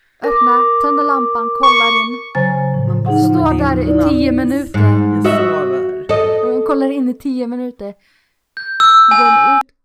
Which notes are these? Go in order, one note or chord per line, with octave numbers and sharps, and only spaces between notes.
A#4 D6
C#6
C#3 F#3 C5 G#5 A#5 A6
A2 F3
D#4 G#4 F#5
D#2
D#4 E4 D5
G#2
F#4 D#5 E5
A4 D#5
G6
E6
G#5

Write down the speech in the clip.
öppnar, tänder lampan, kollar in. Man bara Står där i tio minuter. Jag sover. Och de kollar in i tio minuter. Går ut,